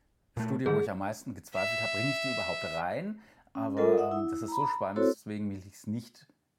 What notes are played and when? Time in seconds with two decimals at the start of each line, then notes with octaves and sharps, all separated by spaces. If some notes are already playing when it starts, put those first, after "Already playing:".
0.37 A#2 A3
0.66 D3 D#3 G3 G#4
1.55 E5
3.55 C#4
3.77 G3 F4 A4 A#4
3.98 E5 F#5 D#6
4.11 E4
4.48 A#5 B5
4.96 C4 E4 F#4 A4 C5 C#5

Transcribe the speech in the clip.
Studie, wo ich am meisten gezweifelt habe, bringe ich die überhaupt rein? Aber ähm, das ist so spannend, deswegen will ich es nicht